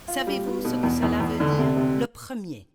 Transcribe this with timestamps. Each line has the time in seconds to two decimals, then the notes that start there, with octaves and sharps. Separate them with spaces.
0.08 F4
0.27 G3
0.46 B3
0.65 B2
0.83 E2
1.03 E2
1.20 E2
1.40 D3
1.59 C3
1.77 C3